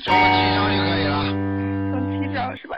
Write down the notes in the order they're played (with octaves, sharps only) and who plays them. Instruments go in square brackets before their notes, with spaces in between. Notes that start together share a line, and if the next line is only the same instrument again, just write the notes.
[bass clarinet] G2 [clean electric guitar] G3 F#4 G#4 [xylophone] F#5 A#5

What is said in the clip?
送个七张就可以了。嗯送七张是吧？